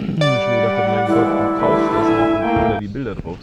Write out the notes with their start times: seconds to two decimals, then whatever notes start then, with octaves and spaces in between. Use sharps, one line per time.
0.21 G3 D5 F#5
1.07 D#2 E3 G#3 E4
1.59 D3 E3 G3 A3 B4
2.05 E5 G#5
2.42 A3 A#3 G5